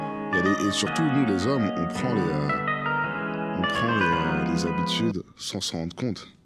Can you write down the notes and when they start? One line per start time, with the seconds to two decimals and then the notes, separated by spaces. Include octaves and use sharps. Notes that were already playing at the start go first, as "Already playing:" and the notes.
Already playing: D#3 G#3 C#4
0.33 D5
0.46 D#5
0.59 D5
0.87 F#3 A#3 C#4 D#5
1.41 D#5
1.95 D3 G3 B3
2.49 E5
2.68 D#5
2.86 A#4
3.04 E3 G#3 C#4
3.64 D5
3.76 C#5
3.89 C5
4.01 B4
4.12 F3 G#3 B3 A#4
4.67 B4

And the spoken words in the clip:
Il y a des, et surtout, nous, les hommes, on prend les, euh, on prend les, euh, les habitudes sans s'en rendre compte.